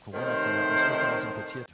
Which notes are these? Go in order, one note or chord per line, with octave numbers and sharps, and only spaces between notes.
A2 C3 D#3 C5